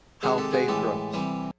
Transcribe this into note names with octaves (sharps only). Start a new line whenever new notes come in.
C3 D#3 G#3 F#4 G#4
G4 A4
F#4 G#4
A2 E3 G#3 G4 A4
C3 E3 G3